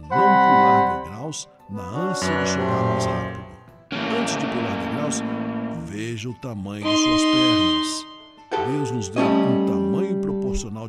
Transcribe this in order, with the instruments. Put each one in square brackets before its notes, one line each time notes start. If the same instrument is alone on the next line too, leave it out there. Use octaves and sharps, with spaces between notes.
[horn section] C3 G3 C5 F#5 B5
[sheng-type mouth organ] B3
C#4 D4 F#4
[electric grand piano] F#2 [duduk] B4 [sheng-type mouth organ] D5 A#5 F#6
[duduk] A#2 [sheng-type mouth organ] A3 G4 C5
[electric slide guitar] E3 C#4 [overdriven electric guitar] A3 A#3
[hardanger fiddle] D#4 C6
[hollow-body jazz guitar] G4 A4 F#5 G5
G3 A3 C#4 D#5